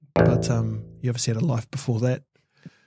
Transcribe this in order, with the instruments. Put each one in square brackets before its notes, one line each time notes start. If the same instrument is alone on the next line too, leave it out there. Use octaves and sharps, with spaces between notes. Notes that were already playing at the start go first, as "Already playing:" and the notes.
[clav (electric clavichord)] A1 E2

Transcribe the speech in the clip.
but um, you obviously had a life before that.